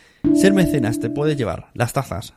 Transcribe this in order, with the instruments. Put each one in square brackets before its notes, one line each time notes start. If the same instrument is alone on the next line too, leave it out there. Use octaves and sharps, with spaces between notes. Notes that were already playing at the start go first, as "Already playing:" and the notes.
[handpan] D4 E4